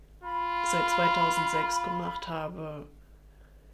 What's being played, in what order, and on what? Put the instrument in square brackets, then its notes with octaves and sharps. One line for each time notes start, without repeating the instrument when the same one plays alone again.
[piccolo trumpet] F4 [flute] B5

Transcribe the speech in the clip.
seit 2006 gemacht habe,